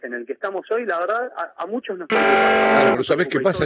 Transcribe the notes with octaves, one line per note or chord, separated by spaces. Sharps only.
A3 G4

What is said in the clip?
en el que estamos hoy, la verdad, a, muchos nos preocupa. claro, pero ¿sabes qué pasa?